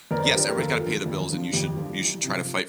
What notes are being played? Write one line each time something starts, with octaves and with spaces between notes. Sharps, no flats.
F2 A#4 D5
C5
A#4 D5
D3 F3 G4 A#4
G4 A#4
F2 F4 A4
D3 F3
F2
D3 F3
F2 G4
D3 F3
C2
C3 F3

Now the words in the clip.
yes, everybody's got to pay the bills, and you should you should try to fight